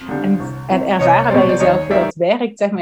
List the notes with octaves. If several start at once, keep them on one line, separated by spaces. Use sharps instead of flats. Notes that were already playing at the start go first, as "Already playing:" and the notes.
Already playing: F2
D3 G3
C2
C3 E3
C2 C#5 D#5
B2 G3 C5 D5
D5
D#2 C#5 D#5
D#3 G3 D5 E5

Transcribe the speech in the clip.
en, en ervaren bij jezelf hoe dat werkt, zeg maar.